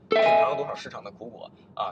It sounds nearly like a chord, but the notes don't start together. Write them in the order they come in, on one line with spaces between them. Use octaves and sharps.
A4 E5 G5 D#5 G#5